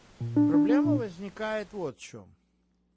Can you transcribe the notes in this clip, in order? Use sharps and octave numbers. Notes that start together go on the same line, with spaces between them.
A#2
D4
D4
D4
A#2